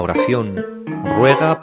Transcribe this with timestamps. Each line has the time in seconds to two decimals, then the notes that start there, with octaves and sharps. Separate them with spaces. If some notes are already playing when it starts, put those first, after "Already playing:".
0.15 D4 A#4 C5
0.57 A3
0.87 F#2 D#3
1.05 D#3 C#4
1.29 G4 B4 C5 F5 B5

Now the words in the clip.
oración. Ruega